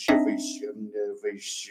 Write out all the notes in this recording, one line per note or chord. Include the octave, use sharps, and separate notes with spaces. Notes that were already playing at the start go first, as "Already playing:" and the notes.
C4 D4 D#4 D#5 E5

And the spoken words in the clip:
się wyjść, e, wyjść